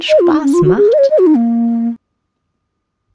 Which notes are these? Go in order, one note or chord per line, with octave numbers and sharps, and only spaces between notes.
D#5
F4
D#4
C#4
F4
F#4
G#4
A#4
D#5
C#5
D#5
F#4
D#4
A#3